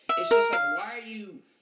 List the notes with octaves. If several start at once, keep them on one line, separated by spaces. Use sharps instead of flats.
E5
A#4
F5